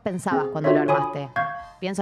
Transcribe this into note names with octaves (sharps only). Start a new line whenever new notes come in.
C4 G#4
D4 F4 F#4 A4 C#5 E5
C#5 G#5 B5 D#6
F5 C#6 G6 G#6